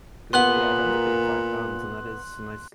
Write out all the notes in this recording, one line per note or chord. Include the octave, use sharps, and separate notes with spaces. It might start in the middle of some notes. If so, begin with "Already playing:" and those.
A#2 B3 A#4 F#5 C6 F#6 F#7